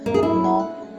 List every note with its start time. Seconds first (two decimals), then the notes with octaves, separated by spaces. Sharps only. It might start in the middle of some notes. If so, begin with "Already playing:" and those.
0.06 A#3
0.14 G#4
0.23 E4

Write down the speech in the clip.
No